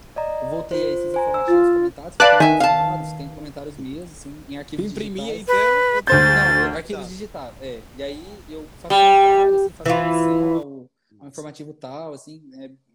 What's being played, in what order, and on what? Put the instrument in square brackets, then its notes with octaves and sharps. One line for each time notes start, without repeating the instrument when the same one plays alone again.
[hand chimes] D5 D#5 A#5
F4 C5
C5 G#5 A#5
E6
[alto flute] F4 [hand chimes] A6
[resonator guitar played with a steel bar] B4 F5 [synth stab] D5 A5 F#6
[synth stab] D#3 [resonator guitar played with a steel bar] E5 G#5
[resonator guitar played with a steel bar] F5 A5
[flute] B4
[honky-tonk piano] D2 C5 G6 [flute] A6
[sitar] G3 [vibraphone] G5
[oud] E3 F4